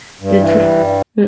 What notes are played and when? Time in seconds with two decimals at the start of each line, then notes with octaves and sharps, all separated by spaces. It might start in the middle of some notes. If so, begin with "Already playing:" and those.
0.21 G2
0.40 E3
0.59 G3
0.77 G2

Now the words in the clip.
de tout. Mm.